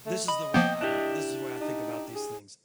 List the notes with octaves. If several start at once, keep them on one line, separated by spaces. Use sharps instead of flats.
A3
D#5 B5
F3 A#3 B3 G5
D4 E4 G4
D#4
G#4